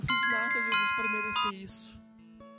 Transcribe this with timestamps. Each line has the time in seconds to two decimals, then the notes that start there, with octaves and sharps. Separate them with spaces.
0.08 C6 F6 C7
0.23 G#6
0.30 B6
0.51 C7
0.72 C6 F6 D#7
1.04 D#7
1.36 B5 D#6